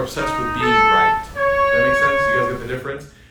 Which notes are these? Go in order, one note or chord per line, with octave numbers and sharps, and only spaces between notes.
D#4
A4
C#5